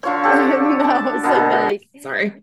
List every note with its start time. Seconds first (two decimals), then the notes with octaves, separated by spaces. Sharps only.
0.04 D3 F4 C#5
0.24 G4 A4 F#5
0.80 D4 A5
1.23 B2 D3 B3 A#4